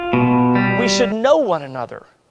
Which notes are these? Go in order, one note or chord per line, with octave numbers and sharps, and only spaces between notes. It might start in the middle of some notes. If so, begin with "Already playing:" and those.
Already playing: F4
B2
G3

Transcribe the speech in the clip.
we should know one another.